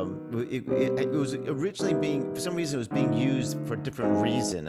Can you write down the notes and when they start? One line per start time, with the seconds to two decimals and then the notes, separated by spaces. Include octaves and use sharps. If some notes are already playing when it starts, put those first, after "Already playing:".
Already playing: D#3 F#3 B3
0.67 B2 G3 C4
1.79 D#3 G3 B3 E4
2.91 D3 F3 A3 C4 D#4
4.02 E3 G#3 C4 D#4 F#4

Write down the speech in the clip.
Um, it, it, it, was originally being, for some reason, it was being used for a different reason.